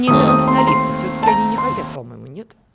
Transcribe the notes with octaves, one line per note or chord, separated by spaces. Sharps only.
D#2 D#3 A3 C4 D#6
D#6
C6
A#5
C6
A5
A#5
C6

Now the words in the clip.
не интернационалисты, все-таки они не хотят, по-моему, нет?